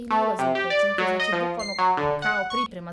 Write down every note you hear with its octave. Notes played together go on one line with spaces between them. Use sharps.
A3
C3
G4
D5
F#3
D#5
F3
C7
F#3
D3
F#5
C#6